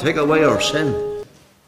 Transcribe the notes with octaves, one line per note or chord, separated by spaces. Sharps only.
C#4
C4
D4
D#4
G#4